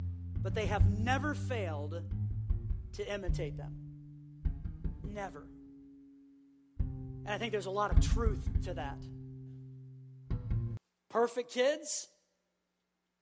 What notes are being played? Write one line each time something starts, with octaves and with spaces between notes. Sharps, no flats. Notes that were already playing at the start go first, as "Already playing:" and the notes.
Already playing: F2
A2
F2
F2
G2
G#2
A2
A#2
B2
D3
C#3
D#3
D3
C#3
C3
C3
C#3
C3
C3
B2
C3
B2
A#2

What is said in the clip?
but they have never failed to imitate them. Never. And I think there's a lot of truth to that. Perfect kids?